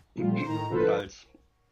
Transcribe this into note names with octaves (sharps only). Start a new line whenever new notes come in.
A#2 D3 F3 G3 A3 F4
C5
A2 D#3 A#5
D3 F3 F4 A4 B4 C5